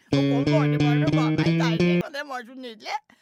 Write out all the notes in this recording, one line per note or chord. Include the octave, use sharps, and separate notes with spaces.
C#3
D3
D3
D3
D#3
D#3
E3
F3